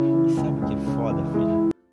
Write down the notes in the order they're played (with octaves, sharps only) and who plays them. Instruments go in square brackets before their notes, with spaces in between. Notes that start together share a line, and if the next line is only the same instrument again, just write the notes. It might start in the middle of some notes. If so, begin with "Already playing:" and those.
Already playing: [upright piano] C#3 [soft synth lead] E4
[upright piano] E3
C#2
C#2
C#3
E3
[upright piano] G#3 [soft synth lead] E4